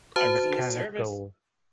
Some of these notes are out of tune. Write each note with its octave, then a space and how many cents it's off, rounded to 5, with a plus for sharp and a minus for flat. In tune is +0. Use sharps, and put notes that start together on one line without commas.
F#4 +0 C5 -35 A5 +0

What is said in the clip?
I was in the service. mechanical